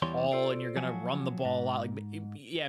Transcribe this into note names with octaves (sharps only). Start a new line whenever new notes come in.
E2 E3 G3 C#5 C6
F4 A4 C5 D5
F3 F#3 F#4 G#5
G#2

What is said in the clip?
Hall and you're going to run the ball a lot, like yeah,